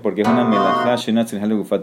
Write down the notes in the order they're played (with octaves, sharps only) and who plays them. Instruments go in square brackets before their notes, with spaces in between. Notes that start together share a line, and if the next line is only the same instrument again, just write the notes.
[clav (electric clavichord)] C3 A3 [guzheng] B3
[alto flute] D#4 [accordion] F#4 F5 C6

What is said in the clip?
Porque es una Melajá, Shena Tzinhal de Gufam.